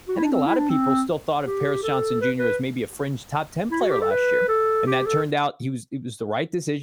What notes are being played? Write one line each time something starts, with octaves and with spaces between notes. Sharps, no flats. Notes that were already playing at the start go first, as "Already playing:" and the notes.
F#4
E4
D4
C4
E4
D4
C4
G4
A4
B4
B4
E4
F#4
G4
A4
B4
A4
G4
A4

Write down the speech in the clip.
I think a lot of people still thought of Paris Johnson Jr. as maybe a fringe top ten player last year, and that turned out he was it was the right decision.